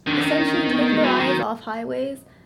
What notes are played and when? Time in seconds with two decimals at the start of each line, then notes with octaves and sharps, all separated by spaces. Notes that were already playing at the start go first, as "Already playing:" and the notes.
0.07 D#3 D4
0.14 D3
0.21 D#3 C#4
0.39 C#4
0.55 C4
0.66 B3
0.79 B3
0.91 G#3
1.03 E3 F#3
1.20 D#3 F#3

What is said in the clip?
essentially take their eyes off highways,